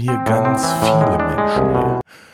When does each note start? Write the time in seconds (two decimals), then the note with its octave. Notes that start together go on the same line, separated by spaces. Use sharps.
0.08 C4
0.26 A2
0.45 C4
0.63 E3
0.82 A2
1.01 G#3
1.20 D4
1.38 G#3
1.56 C2
1.75 B2